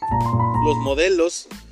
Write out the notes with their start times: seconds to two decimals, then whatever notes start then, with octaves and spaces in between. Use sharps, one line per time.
0.02 A5
0.11 A#2 A#5
0.26 C6
0.33 A#2
0.39 B5
0.54 A#2 A#5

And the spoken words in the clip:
los modelos,